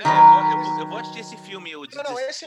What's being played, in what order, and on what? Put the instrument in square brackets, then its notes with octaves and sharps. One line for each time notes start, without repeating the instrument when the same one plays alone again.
[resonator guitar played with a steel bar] D#3 F#3 B4